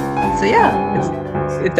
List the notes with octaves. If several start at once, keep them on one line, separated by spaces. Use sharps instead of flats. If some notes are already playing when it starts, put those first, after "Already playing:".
Already playing: C#2
G#5
G2 A5
G2 G#5
G5
G#5
D2 G5
D2